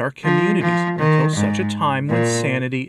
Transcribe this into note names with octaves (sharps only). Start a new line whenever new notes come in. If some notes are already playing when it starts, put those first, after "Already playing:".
F3
F3
D#3
G#2
A#2